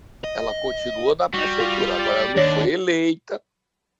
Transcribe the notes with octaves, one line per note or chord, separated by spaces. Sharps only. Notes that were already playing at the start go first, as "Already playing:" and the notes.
D#5
G3 F#4
F4
D5
D#2 D4 C#5 A#6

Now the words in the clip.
ela continua na prefeitura. Agora, ela não foi eleita,